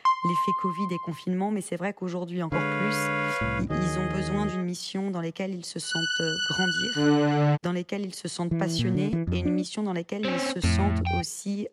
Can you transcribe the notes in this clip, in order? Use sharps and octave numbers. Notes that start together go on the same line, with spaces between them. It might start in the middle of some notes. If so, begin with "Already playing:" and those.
C6
D3 G#3 B4 C#5 F5
C2 A2
D#2 D#3 F#3 G#4 D#5
F#6
D3
E3
A#2
D3
E3
F2
D4
C4 C#4
F2 A2
G5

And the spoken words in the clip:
l'effet Covid et confinement, mais c'est vrai qu'aujourd'hui encore plus, ils ont besoin d'une mission dans laquelle ils se sentent grandir, dans laquelle ils se sentent passionnés et une mission dans laquelle ils se sentent aussi